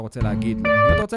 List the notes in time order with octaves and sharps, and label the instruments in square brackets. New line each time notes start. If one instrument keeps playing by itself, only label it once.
[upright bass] A2
[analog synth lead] D5
[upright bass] E2